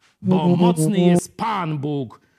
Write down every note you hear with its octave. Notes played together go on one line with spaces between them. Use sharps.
F#3
F3
F3
D#3
F3